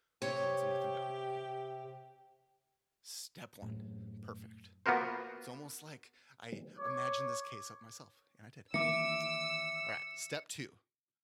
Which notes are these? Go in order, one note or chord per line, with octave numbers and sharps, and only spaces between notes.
C3 G4 C#5
F#2 A2
A#3 B3 F4 F#4 A#4 C5
C#5 D6
D#3 E3 A#3 E5 D6 E6 C#7 D7